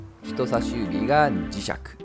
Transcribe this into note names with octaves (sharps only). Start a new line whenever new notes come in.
A3 C4 D4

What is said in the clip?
人差し指が磁石